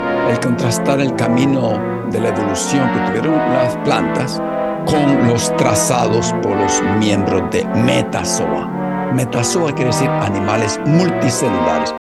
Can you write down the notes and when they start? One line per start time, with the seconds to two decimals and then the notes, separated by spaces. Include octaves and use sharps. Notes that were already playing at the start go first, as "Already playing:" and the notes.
Already playing: B2 G#3 C#4 F4 A#4
0.35 C#3 F3 A3
0.89 A2 E3 G3
1.44 A#2 F#3 B3
1.98 F#3 A3 C4 F4
2.53 F#3 A#3 D4 F#4 A#4
3.08 E3 G#3 B3 D#4 F#4
3.63 E3 A3 D4
4.17 E3 G#3 C4
4.71 D#3 F#3 B3 E4
5.26 E3 G#3 B3 D#4
5.80 A#2 F3 A3
6.35 G3 B3 D4 F#4 A4
6.90 A2 F#3 B3
7.45 C#3 F#3 A3 C4
7.99 C#3 F3 A3 C4
8.53 D3 F#3 A#3
9.08 A#2 G3 B3
9.63 D#3 G3 B3 D#4 G4
10.18 A3 D4 F4
10.73 A#2 F#3 B3 E4
11.27 A#3 D#4 G4 C5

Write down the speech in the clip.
el contrastar el camino de la evolución que tuvieron las plantas con los trazados por los miembros de Metazoa. Metazoa quiere decir animales multicelulares.